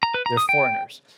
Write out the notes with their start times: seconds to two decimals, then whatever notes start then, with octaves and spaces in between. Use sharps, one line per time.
0.03 A#5
0.14 B4
0.26 A#5
0.37 D#6
0.49 G5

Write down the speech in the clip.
They're foreigners.